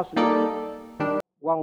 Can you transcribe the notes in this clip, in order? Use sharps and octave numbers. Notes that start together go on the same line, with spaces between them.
G3 A#3 D#4 A4 D5
D#3 G3 D4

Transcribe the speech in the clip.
أصلي وهو